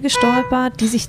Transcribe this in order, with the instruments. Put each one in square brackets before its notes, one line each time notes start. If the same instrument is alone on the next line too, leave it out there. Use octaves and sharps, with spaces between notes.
[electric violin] B4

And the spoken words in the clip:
gestolpert, die sich